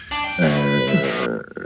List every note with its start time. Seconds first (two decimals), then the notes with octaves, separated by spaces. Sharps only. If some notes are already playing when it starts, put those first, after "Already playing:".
0.12 D4
0.25 G5
0.42 F#2
0.57 B4
0.89 E5
1.04 F#2